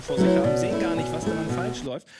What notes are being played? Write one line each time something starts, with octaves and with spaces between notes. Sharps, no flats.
B4
F#3 A3 E4
C#5
B2 D5
A3 E4
B2 G#5
A3 E4
B2